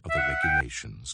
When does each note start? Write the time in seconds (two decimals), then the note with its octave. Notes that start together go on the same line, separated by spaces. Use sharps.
0.10 E5
0.18 F#5
0.43 G5